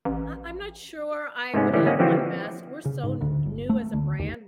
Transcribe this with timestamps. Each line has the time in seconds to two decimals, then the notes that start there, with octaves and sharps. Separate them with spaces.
0.05 A1
1.54 G#2 C3 G#3 A3 B3 C#4
1.74 D3 E3 G3 A3 C#4
1.87 A#3 C4 C#4 D#5 F#5
1.99 D3 E3 F3 C4 F#4 G4
2.85 C#3
3.03 G#2
3.21 D2
3.46 G1
3.69 A3
3.94 D2
4.19 D#2